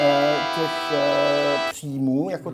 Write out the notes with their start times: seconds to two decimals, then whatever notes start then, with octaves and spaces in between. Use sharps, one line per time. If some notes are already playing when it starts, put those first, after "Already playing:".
Already playing: B3 E4 G4 F5
0.75 E5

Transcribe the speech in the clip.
těch příjmů jako hmm.